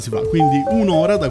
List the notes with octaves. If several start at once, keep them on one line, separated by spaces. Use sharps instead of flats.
A4
G5
C#5
D#5